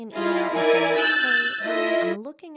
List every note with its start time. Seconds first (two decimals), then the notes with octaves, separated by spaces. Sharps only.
0.13 E4 F4 G#4 D#5
0.51 D#4 E4 A#4 D5 G#5
0.97 E6 F#6 G6 A6
1.61 E4 F4 A4 D#5 E5